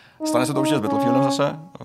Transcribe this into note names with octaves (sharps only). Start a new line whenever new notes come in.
D#4
D#4
C#4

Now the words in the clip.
stane se to určitě s Battlefieldem zase.